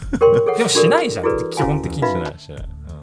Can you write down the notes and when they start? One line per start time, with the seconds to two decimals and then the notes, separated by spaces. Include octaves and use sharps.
0.21 G4 A#4 C#5 G5 C6
0.46 G#4 A4 C#5 F#5
0.75 D4 F#4 G4 A4 A#4 D5
1.23 E4 F#4 G#4 A4 B4 D5
1.57 C#4 E4 F#4 F5 G#5
2.02 D#4 F#4 B4 E5 F5 B5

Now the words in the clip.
うんでもしないじゃん基本的に、しないしない。